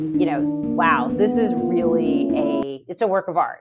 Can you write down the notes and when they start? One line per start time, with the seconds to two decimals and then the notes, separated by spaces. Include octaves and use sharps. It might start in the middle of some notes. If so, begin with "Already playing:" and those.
Already playing: D#3
0.14 D4
0.39 D4
0.63 A#3
0.87 B3
1.10 B3
1.34 A#3
1.57 F4
1.82 A3
2.05 C#4
2.30 E4